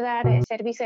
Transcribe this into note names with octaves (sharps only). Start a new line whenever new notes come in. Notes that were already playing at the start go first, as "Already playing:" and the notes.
B2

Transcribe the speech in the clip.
dar servicio